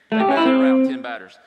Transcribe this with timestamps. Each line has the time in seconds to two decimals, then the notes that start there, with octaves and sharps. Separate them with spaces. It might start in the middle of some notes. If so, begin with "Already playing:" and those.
0.12 A3
0.20 G4
0.29 C#4
0.37 E4
0.45 C4